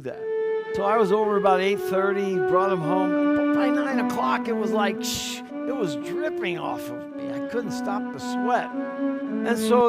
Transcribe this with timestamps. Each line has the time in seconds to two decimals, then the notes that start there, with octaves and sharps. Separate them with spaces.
0.15 A4
1.23 G#4
1.76 F#4
2.30 F#4
2.84 D4
3.90 B3
4.45 A3
4.99 B3
5.52 D4
6.05 F4
6.60 D4
7.13 C#4
7.67 B3
8.21 B3
8.73 C#4
9.28 A3